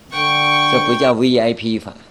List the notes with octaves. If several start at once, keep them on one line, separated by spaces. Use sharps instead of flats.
D3 G5 C#6